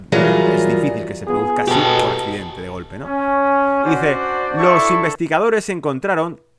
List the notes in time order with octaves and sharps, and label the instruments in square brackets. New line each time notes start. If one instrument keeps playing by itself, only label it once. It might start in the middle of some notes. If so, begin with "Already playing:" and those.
[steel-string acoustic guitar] E3 F#3 G3 F4 G#4 A#4
[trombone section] B3 F4 G#4
[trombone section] B2 [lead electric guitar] G4 A4
[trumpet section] C#4
D4 F#4 C5 D5
D4 E4 A4 E5 C#6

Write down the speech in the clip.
es difícil que se produzca así por accidente, de golpe, ¿no? Y dice, los investigadores encontraron